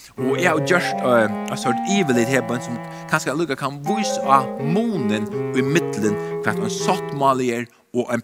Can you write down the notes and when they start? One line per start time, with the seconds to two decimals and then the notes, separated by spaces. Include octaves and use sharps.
0.18 C3 G#4
0.29 A#4
0.36 C5
0.55 C#3 C#5
0.73 E5
0.84 G5
0.91 G3 F5
1.28 G#3
1.64 A#3 G5
1.89 F5
2.02 E3
2.14 C#5
3.86 G#3 G5
4.03 C5
4.10 C#5
4.23 G#3
4.35 A#4
4.59 A#3 G#4
4.96 G#3 G4
5.32 C3 G#4
5.57 G#4
5.70 C#3
5.81 A#4
6.06 E3 G#4
6.31 G#4
6.43 F3
6.55 G4
6.80 E3 G#4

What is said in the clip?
Og jeg har gjort uh, en sort ivelit her, som kanskje lukka kan vise av månen og i middelen hva en satt er og en